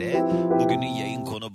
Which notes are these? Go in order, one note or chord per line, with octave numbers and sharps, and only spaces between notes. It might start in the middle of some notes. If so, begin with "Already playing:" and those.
Already playing: F3
C4 E4 G4 B4
F3
C4 E4 G4 B4
C3